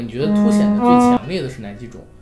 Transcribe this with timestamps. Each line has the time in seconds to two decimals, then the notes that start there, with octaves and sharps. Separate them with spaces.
0.22 G#3
0.82 B3